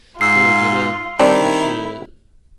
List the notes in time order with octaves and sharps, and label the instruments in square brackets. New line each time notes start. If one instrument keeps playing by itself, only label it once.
[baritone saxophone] G#2 [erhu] F4 [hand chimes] E6 C7
[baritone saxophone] D#3 [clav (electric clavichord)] G3 C4 D4 [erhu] E4